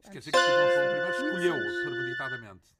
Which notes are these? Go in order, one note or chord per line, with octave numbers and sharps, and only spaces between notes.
F4 C5 F#6 A6